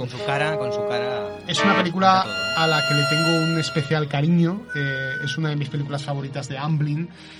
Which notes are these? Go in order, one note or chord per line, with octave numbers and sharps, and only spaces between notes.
G#3
A3 D#4 D5
E5 F6
F#6